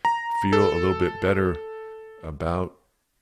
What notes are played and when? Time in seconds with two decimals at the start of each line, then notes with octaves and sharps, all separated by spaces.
0.05 A#5
0.53 A4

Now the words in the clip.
feel a little bit better about